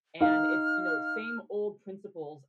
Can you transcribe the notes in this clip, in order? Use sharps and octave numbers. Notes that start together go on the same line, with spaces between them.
D#4 F5 F6